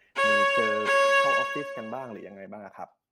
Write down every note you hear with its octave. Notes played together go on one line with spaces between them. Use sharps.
C#5
C#5